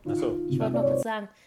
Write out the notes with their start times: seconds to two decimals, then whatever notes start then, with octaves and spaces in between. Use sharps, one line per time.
0.05 D#3 F4
0.49 C3
0.74 D5
0.81 C#5
0.88 C5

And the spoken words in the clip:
Ach so. Ich wollte ja. noch kurz sagen,